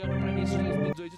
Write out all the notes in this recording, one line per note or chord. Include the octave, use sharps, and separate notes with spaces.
F2 C3 G3 C5
D5
F5
G5
F5
F5
D5
D3 G3